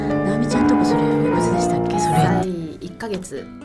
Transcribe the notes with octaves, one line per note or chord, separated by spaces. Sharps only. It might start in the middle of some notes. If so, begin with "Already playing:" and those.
Already playing: D2 D3 G#3
D5
D2 D3 G#3 B4
A#4
B4
A#1 A#2 F3 A#4
F5
G#5
A#1 A#2 F3 F#5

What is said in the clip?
直美ちゃんとこそれおいくつでしたっけ？それ。1歳1ヶ月